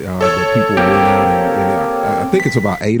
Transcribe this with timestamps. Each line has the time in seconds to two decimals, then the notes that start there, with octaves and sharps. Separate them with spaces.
0.21 A4 C#5 E6
0.77 A#3 C4 G4
2.40 B6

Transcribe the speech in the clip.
uh, that people rent out, and, and I, I think think it's about eight